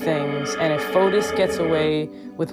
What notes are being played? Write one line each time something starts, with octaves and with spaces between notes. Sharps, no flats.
C#4 G#4 A4 D5 D#5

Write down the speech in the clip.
things, and if Fotis gets away with